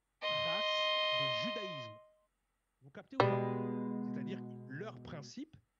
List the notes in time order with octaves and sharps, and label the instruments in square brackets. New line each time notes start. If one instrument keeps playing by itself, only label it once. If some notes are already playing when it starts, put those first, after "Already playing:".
[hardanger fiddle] D#5 C6
[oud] B2 G#3 [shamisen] G3